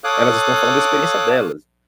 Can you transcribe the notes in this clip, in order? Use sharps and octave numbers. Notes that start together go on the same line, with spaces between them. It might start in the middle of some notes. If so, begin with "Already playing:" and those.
A4 C#5 F5 D6 D#6 F#6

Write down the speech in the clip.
elas estão falando da experiência delas.